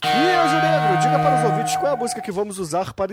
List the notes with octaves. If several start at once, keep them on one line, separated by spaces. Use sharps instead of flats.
D#3 F#5